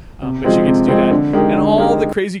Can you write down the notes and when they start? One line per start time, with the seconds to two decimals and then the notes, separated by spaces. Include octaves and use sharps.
0.22 C3
0.44 F3 G#3 C4
0.66 C3
0.88 F3 G#3 C4
1.11 D3
1.33 G#3 D#4 G4 A#4
1.55 D3
1.78 G#3 D#4 G4 A#4